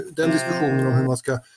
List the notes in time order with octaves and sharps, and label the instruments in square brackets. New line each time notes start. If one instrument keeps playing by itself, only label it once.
[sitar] C3 [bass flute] F3
[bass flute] F3
D#3